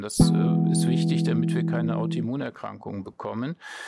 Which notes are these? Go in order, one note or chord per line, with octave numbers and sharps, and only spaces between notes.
E3 G#3 B3